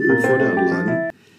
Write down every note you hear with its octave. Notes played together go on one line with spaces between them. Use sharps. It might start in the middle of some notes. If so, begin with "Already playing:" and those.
Already playing: A6
A#2
C4
A3
G4
F3
E4